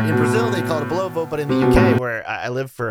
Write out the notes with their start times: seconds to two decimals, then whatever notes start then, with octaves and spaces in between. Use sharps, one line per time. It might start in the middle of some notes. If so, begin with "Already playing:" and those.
Already playing: A2
0.12 B2
1.49 C3
1.62 B2
1.76 A2